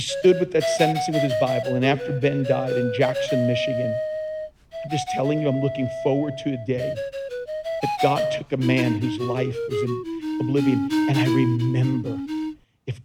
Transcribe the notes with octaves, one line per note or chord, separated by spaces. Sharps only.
C#5
D#5
C#5
E5
F#5
F#5
E5
D#5
E5
C#5
G#4
B4
B4
C#5
B4
D#5
C#5
D#5
E5
F#5
F#5
E5
D#5
C#5
C#5
B4
D#5
E5
G#5
F#5
D#5
E4
E4
D#4
D#4
F#4
G#4
A#4
G#4
F#4
E4
D#4
C#4
D#4
D#4
E4
E4
D#4
C#4
D#4